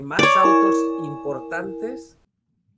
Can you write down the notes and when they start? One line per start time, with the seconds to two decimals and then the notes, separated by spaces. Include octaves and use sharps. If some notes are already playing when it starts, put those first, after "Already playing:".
0.19 C#5 D5
0.43 E4 A#4 G#5